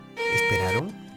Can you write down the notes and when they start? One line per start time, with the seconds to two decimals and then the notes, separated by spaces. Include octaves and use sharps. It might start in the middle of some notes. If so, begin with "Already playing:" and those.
0.18 A#4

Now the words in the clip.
esperaron